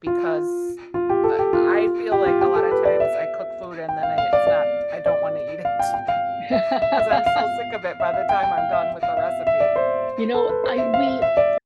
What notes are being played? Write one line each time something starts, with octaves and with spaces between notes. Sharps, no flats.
F4
F4
G4
A4
G4
F4
G4
F4
G4
A4
B4
D5
E5
G5
F5
F5
D5
D5
D5
F5
G5
G5
F5
E5
E5
E5
F5
F5
E5
F5
G5
G5
F5
E5
F5
E5
E5
D5
C5
A4
B4
C5
E5
F5
F5
E5
D5